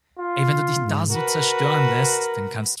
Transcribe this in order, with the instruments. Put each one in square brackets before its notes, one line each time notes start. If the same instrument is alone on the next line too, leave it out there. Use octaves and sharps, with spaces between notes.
[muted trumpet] F4
[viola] F#4 B4 [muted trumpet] A#4